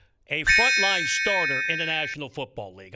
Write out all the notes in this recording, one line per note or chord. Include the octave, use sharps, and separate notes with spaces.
G6 A6 A#6 C#7 D#7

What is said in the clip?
a frontline starter in the National Football League.